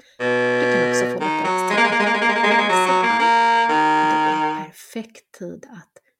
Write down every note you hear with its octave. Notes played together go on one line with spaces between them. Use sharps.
B2
D#3
F#3
G#3
A#3
G#3
A#3
G#3
A#3
G#3
A#3
G#3
A#3
G#3
A#3
G#3
F#3
F#3
A#3
A#3
D#3